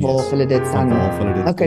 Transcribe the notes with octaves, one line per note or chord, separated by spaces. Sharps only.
F#1 G#4
C3 G4
F2 G4
F#4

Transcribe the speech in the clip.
waar hulle dit kan. waar hulle dit Okay,